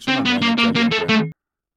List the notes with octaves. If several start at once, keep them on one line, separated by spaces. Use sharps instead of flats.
C4
B3
A#3
A#3
A#3
A3
A3